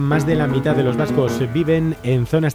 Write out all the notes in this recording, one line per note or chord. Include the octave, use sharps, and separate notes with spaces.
D#2 C#3
B2
B3
C#3
B2 D#3
A#2
G#3
B2
E2 A#2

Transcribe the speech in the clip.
Más de la mitad de los vascos viven en zonas